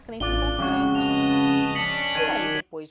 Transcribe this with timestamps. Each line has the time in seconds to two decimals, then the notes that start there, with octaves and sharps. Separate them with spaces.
0.20 A1 D4 F4 D5 G7
0.59 F2 C#3 G#3 F#4
0.95 B4 D#5 A5 F7
1.75 C#4 D4 B6 C#7 F#7
2.15 D#3 G#6 D#7